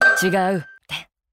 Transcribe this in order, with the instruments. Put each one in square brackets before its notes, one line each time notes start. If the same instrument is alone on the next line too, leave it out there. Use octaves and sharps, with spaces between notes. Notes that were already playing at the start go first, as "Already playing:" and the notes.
[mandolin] G6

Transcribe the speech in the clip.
違うって。